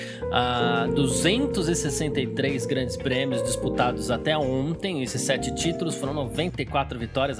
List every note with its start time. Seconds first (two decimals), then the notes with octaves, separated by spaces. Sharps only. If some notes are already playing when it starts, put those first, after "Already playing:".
Already playing: A#2 G3 A#3 C5
0.22 B4
0.60 C3 F3 A#3 A4
0.85 A#4
1.10 C5
1.35 A#4
1.61 A4
1.86 G#4
2.10 A2 F3 A#3 A4
2.36 A#4
2.61 B4
2.87 C5
3.11 B4
3.31 C#5
3.37 C5
3.62 D#3 G3 A#3
5.13 C3 D#3 G3 A#3
5.38 F5
5.64 E5